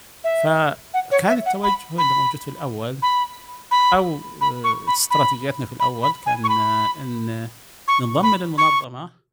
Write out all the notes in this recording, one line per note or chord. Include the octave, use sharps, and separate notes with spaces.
E5
F#5
C#5
E5
F#5
B5
B5
B5
B5
B5
C#6
B5
B5
B5
B5
G#5
C#6
B5
C#6
B5
C#6